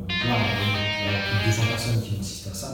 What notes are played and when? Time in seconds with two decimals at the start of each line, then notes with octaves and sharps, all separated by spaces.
0.10 F4
0.21 D#4
0.32 G#3
0.43 A#3
0.59 C4
0.75 D#4
1.07 G3
1.39 G#3
1.62 A#3